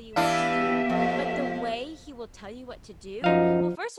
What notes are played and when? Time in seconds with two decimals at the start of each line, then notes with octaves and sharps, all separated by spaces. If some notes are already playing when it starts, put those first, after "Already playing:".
0.16 E3 B3 D4 E4 G4 E5 F5
0.90 F2
3.24 F#2 F3 D#4 F5